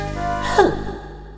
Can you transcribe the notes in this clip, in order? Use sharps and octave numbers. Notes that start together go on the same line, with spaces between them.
F4 B4 D5 F5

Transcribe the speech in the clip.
哼！